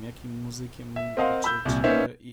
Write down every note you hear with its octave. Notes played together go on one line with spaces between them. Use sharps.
E5
C4 A#4 D#5 F5 F#5 C6
B5 E6 G6
C2 A#2
A#3 B3 C#4 D#4 C5 E5